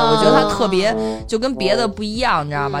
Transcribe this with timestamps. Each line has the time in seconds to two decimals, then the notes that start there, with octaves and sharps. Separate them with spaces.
0.19 D#3
0.87 A2
1.55 C3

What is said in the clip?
啊我觉得他特别就跟别的不一样，你知道吧？